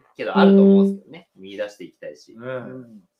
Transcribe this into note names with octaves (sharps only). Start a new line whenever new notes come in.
G3